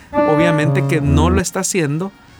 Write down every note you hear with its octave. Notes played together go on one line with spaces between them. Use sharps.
D4
C#3
E2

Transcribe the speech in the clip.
obviamente que no lo está haciendo